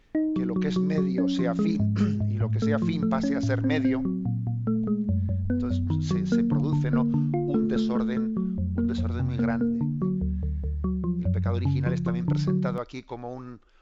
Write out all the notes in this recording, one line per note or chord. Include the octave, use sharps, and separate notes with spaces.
D#4
F#3
F#3
F#3
F#3
C#4
F3
G#3
G#2
G#3
G#2
A2
A3
F3
A3
C#4
A2
C4
C4
F#3
A#2
A#2
A3
G#3
F#2
F#2
B3
F#2
D#3
F#3
A#3
D3
D3
A#3
D3
F4
A3
A3
A3
A3
F#3
F2
A#3
F2
C3
A#3
A#3
D3
F#3
D2
D2
D2
F#3
F3
F#2
F#2
C#3
F3
F3
D3
F#3